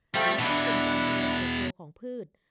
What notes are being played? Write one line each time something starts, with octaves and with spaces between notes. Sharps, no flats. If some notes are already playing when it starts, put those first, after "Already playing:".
G3 A3 C4 F4
B2 E3 D4 E4 F#5